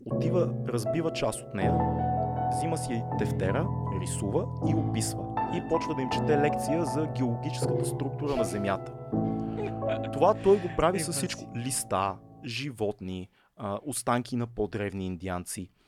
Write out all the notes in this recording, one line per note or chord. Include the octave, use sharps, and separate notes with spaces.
C#2 B2 F#3 A3 C#5
E5
E1 E2 E3 A3 F#5
A5
F#5
E5
F#5
E1 E2 C#3 A3 A5
B5
B5
B5
A1 A2 A3
A5
B5
B1 B2 A3 A5
F#5
C#5
E5
A5
C#2 B2 F#3 B4
E5
A1 A2 A3
C#5
E5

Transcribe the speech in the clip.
отива, разбива част от нея, взима си тефтера, рисува и описва. Да. И почва да им чете лекция за геологическата структура на Земята. Това той го прави с всичко. Листа, животни, а, останки на по-древни индианци.